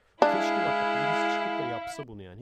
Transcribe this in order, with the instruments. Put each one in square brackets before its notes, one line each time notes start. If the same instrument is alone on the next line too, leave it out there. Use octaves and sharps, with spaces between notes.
[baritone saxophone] G#3 [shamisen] D4 [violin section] E4 [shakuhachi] F5